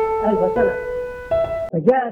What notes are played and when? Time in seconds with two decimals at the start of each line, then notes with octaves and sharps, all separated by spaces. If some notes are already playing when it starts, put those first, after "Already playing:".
Already playing: A4
0.56 B4
1.31 E5
1.44 E5